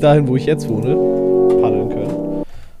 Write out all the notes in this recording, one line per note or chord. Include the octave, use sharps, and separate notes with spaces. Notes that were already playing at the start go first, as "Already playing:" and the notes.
Already playing: D3 G3 A#3
C#3 F#3 A#3 C#4 F#4
E3 G3 A#3 D4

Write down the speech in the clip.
dahin, wo ich jetzt wohne, paddeln können.